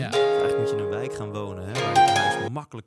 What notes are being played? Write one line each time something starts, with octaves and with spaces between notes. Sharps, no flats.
D#3 G#3 C#4 F5
C#3 F3 A#3
G5
G5
G#5